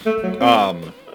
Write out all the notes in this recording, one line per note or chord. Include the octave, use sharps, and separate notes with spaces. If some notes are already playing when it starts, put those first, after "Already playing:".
A3
F#3
C4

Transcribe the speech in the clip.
Um,